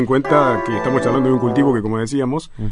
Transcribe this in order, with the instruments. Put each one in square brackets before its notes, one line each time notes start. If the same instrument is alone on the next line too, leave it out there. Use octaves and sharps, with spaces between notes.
[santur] E4 G4 [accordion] F4 C#5
[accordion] A2 E3 A5
[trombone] C#4
[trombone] B2 [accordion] F#3